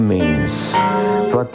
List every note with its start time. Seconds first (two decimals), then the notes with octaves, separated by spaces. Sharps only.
0.20 D4
0.74 G#2 G3 A#5